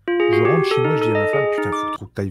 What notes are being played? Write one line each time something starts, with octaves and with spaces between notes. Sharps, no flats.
F4
G#4
F#4
G4
A4
D#4
A4
D#5
G#4
D#4
D6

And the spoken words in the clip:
Je rentre chez moi, je dis à ma femme, putain, faut trop que tu ailles